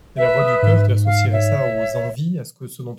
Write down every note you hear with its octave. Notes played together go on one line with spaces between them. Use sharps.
B4 E5
D#6
G#2
F5
C#5 E5